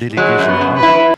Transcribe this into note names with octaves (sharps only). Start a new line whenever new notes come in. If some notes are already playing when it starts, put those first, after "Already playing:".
F#3 G#3
F#2
B3
F#2
B4
E4